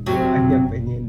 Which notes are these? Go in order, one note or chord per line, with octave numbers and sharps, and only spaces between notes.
C3 F#3